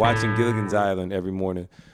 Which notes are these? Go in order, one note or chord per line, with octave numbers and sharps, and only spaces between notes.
A2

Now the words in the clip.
watching Gilligan's Island every morning.